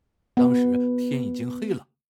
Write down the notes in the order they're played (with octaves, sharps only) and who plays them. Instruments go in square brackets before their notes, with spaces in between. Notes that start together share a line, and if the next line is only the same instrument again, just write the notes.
[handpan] B3 B4